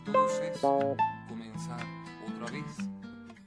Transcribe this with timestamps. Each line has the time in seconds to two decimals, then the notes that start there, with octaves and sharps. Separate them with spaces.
0.14 C5
0.63 C#3
0.99 A5